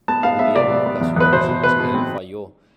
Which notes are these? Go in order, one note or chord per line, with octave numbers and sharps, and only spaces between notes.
B3 A5
B3 F5
B3 E5
C3 D5
B3
B3
E2
E2 B4
B2 C5
B2
B2 B4
B2
C4